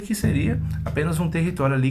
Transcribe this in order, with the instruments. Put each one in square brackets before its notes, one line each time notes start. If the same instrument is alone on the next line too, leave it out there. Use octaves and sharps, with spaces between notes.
[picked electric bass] D#1 G#2 D#3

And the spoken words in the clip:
que seria apenas um território ali